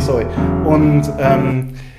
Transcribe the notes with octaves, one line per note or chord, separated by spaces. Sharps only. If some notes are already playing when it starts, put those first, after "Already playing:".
Already playing: E1
E2 C#3 F#3
D2
D3 F#3 A3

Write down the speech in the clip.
sorry. Und, ähm,